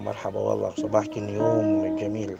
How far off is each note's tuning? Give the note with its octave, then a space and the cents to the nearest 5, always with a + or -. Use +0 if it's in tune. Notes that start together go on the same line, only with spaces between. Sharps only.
D#4 -5
D#4 +25